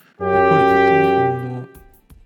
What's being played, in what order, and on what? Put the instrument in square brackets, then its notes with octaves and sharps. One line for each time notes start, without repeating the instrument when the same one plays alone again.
[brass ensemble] F#2 G4